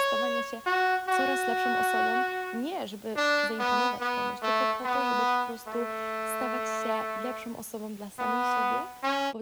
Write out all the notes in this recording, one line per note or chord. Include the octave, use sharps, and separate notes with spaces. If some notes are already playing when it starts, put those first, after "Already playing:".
Already playing: C#5
F#4
F#4
D4
B3
B3
A3
B3
A3
B3
C#4